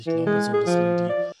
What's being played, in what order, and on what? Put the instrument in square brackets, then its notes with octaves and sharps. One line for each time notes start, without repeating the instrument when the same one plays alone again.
[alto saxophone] E3
G#3
G#4
F3
D5